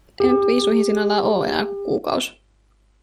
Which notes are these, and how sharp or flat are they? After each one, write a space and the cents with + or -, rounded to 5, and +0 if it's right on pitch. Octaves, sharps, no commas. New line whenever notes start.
G4 +30